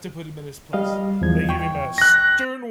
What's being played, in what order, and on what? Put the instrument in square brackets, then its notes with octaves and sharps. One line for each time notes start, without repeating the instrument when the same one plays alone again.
[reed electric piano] G3 D#5 F5
E2 F3 G#6
G5 C#6
[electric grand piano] F#6 A#6